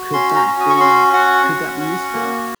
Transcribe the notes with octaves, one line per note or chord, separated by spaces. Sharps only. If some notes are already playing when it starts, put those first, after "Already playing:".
Already playing: F#4
C#4 C6
A#5
F#4
D#6
C#6
C#4 C6
F#4 F#5
C#4
F#4
A#3